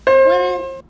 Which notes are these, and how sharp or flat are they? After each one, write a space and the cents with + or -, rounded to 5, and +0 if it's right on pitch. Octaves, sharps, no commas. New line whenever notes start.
C5 +30